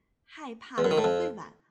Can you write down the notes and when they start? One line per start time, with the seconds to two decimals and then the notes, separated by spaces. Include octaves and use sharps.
0.78 E2
0.85 F#2
0.91 D#3
0.98 A2
1.04 F2